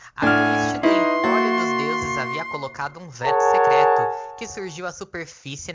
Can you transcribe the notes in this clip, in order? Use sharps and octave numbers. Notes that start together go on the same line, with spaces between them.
A2 D4 E5 F#5 G#5 F6
D#4 E4 B4 C6 C#6
A#3 F#4 A6
G#4 A#4 C#5 F#5 G#5 A5